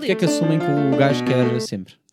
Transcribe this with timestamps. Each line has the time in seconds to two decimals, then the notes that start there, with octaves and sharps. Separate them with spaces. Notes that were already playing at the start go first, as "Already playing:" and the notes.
0.11 A3
0.27 D4
0.43 F3
0.60 F4
0.77 A3
0.92 D4
1.09 B2
1.26 B2
1.42 A3